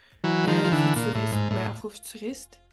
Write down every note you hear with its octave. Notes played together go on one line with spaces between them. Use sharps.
E3 F#3
D#3 F3
F3
D3 E3
A#2
A2
G#2
A2